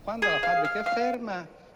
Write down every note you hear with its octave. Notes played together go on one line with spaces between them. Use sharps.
G#4
F5
F5
F5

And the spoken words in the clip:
Quando la fabbrica è ferma,